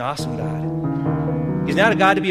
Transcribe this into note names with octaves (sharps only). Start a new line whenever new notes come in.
D#2
D#2
E3
C#3
D#2
B3
F#3
D#3
D#3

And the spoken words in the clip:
awesome God. He's not a God to be